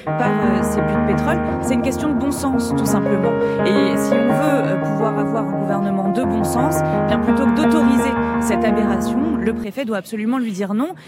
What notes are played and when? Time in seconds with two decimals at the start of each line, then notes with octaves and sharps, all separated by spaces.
0.07 D#3
0.25 G#3
0.42 D#2
0.60 D#2
0.77 D#3
0.94 D#2
1.13 D#3
1.30 D#3
1.48 F2
1.65 A#3
1.82 F2
2.00 F2
2.17 F2
2.36 F2
2.53 A#3
2.70 C#3
2.88 G#3
3.06 C#5
3.23 A#4
3.41 A#4
3.59 G#3
3.76 C#4
3.93 G#3
4.12 C#5
4.29 D#3
4.47 C#4
4.64 D#3
4.82 D#3
5.00 G#4
5.17 C#4
5.34 C#4
5.52 D#3
5.69 F4
5.88 F4
6.05 F4
6.23 F2
6.40 D#3
6.58 D#3
6.75 D#3
6.93 G#3
7.10 D#2
7.28 A#3
7.46 D#2
7.63 A#3
7.81 D#2
7.99 A#3
8.16 D#2
8.34 D#2
8.51 F4
8.68 G#3
8.87 D#2
9.04 D#2
9.22 D#2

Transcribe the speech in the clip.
par euh, ces puits de pétrole. C'est une question de bon sens, tout simplement. Et si on veut euh, pouvoir avoir un gouvernement de bon sens, eh bien plutôt que d'autoriser cette aberration, le préfet doit absolument lui dire non.